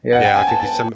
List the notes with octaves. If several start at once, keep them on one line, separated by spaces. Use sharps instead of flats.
F#5
G5
G#5
A5
A5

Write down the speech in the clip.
Yeah. Yeah, I think he's some.